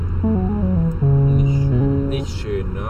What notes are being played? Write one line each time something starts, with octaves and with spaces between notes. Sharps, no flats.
A3
F#3
G#3
F#3
E3
C#3
B2
C#3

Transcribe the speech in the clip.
nicht schön. Nicht schön, ne?